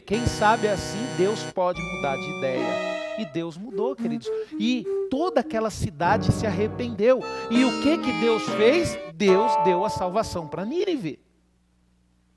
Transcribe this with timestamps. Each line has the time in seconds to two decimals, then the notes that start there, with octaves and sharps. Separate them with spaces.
0.13 B2 D#3 F#6
1.75 A1 F#3 G3 D6 C#7
2.57 D#4 D#5 E5 G#5
3.72 G4
3.98 A#3
4.25 A4
4.51 D#4
4.84 G4
5.13 A#4
5.43 D#4
6.03 A#1 G2 D3 D#3 F#3
7.22 C2 A5 E6
7.55 A3 C4 D#4 F6
8.02 G#2 G#4 D#6 D7
8.47 C3 G3 A3 A#3 F#4 D5
9.27 D4 A4 C#5 E5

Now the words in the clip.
Quem sabe assim Deus pode mudar de ideia. E Deus mudou, queridos. E toda aquela cidade se arrependeu. E o que que Deus fez? Deus deu a salvação para Nínive.